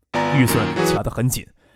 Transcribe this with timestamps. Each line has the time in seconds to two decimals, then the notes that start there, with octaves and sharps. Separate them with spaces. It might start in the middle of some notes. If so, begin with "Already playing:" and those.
0.14 G#1 B3 F4 D5 G#5 A#5
0.48 F#2 A#2 D#3
0.76 E3 F#3 F#4 G#4 B4